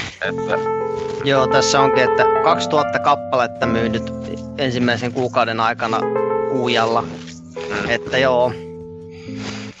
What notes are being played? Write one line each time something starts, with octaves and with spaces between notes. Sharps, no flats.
F2 C3 F3 A3 C4 A4
A4
A4
A4
G#4 B4
E2 B2 A3 C4 A4 C5
A4
A4
G#4 B4
A4
A4
E5 G#5
G#2 F3 B3 D5 F5
D5 F5
E2 B2 A3 C4 C5 E5
A2 F3 B3
B2 A3 C4 A4
G#4 B4
A4 C5
A4
F2 E3 B3
G#4 B4
F2 E3 B3 A4
A2 G#3 C4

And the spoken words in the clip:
Että Joo, tässä onkin, että 2000 kappaletta myynyt ensimmäisen kuukauden aikana uujalla. Mm. Että joo,